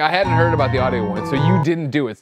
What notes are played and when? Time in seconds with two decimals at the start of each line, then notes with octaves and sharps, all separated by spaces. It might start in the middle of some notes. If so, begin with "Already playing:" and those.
0.23 F2 A#2 G#3 G#5 A#5 C#6
0.58 F4 F#4 C5
0.77 G2 F#3 A4 C#5 G5
1.16 E3 A5 D6
1.36 A#2 G#4 B4 A#5